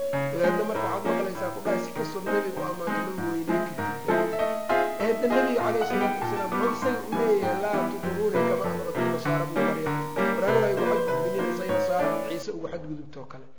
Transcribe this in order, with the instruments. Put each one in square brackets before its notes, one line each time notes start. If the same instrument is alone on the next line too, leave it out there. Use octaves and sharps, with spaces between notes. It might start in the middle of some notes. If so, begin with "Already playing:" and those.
Already playing: [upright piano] C#5
[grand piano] C#3
[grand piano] F3 G#3 [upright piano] C5
[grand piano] A2 [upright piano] A#4
[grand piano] F3 A#3 C#4
A2
F3 A#3 C#4
[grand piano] D#3 [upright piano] A#4
[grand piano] G#3 C4 D#4 [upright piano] C5
[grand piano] D#3 [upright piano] C5
[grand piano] G#3 C4 D#4
G#2
F3 G#3 C4 E4
[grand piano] G#2 [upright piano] A#4
[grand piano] F3 G#3 C4 E4 [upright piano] A4
[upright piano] E5
[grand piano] A3 [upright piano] D#5
[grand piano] C4 F4 G#4 [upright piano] E5
[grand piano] A3 [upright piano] E5
[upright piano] E5
[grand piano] C4 F4 G#4 [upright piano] D#5
[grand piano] A#2 [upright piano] F5
[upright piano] F#5
[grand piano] G3 B3
[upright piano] G5
[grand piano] A#2 [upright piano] A5
[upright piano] A5
[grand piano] G3 B3 [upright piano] D6
[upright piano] C#6
[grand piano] G#2 [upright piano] C6
[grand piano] E3 G3 B3 E4 [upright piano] G#5
[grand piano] G#2 [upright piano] G5
[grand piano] E3 G3 B3 E4
[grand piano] F2 [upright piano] C5
[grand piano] C3 F3 A#3 [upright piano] B4
[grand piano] F2 [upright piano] A4
[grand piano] C3 F3 A#3
D3
G3 A#3 C#4
[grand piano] D3 [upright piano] A#4
[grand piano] G3 A#3 C#4 [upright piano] A#4
[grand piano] C3 [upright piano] B4
[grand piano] F3 A#3 [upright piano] C5
[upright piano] B4
C5
[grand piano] C3 [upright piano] B4
[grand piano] F3 A#3 [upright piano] C5
[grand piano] G#2 [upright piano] C#5
[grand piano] E3 A3 D4 [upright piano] D5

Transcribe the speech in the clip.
wadaadda marka waxaad maqlaysaa ku dhahay si kastood nebiga u ammaanto maba weyney kartid be hadda nabiga caleyhi salaatu wasalaam muxuu isaga u leeyahay laa tuduruunii kamaa adrat nasaara bna maryam. War anigu ha igu xadgudbinina say nasaara ciise uga xadgudubtoo kale.